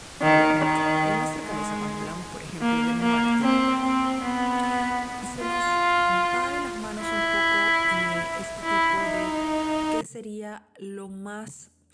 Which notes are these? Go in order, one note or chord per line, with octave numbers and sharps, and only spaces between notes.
D#3
D#3
G#3
A#3
A#3
C4
C4
B3
F4
E4
E4
D#4